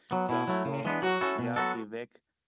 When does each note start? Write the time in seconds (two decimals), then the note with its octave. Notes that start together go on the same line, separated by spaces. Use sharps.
0.11 F#3 B3
0.29 B2 E4
0.48 F#3 A3
0.65 C#3
0.85 E3 G#3 B3 D4
1.02 F#3 F#4
1.21 C#4 E4 A4
1.39 B2
1.56 F#3 B3 F#4 A4